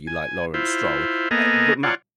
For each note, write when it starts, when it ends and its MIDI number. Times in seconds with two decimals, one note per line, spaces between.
0.07 0.45 80
0.54 1.29 64
0.54 1.29 65
0.54 1.29 72
1.31 1.74 58
1.31 1.74 59
1.31 1.74 69
1.31 1.74 75
1.31 1.74 80
1.31 1.74 82
1.83 1.95 65
1.83 1.95 73
1.83 1.95 74
1.83 1.95 78